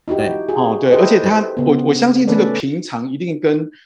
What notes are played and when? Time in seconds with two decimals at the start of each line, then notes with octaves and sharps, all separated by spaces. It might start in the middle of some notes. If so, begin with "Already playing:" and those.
0.08 D#4 E4 F#4 G4
0.49 F#4 G#4
0.92 E4 G4 A4 B4 C5 D#5
1.57 C#3 B3
2.27 E3 A3 C#4 A4 B4 D5